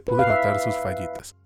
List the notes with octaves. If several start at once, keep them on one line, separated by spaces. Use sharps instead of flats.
B4
F5
E5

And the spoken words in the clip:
pude notar sus fallitas.